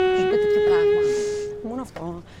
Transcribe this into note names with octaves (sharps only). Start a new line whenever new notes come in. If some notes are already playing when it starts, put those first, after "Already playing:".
Already playing: F#4
G#4